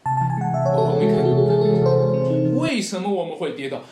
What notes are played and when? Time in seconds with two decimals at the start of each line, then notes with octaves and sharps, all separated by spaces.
0.06 C3 A5
0.17 A5
0.21 E3
0.30 G#5
0.37 G#3 F#5
0.53 C3 E5
0.66 C#5
0.70 C3
0.78 A4
0.85 E3 G#4
1.01 G#3 F#4
1.14 G#4
1.18 C3
1.25 F#4
1.33 C3 G#4
1.49 E3 G#4
1.61 A4
1.65 G#3
1.74 A4
1.82 C3 C5
1.98 E3
2.14 C4
2.30 D#4
2.45 E3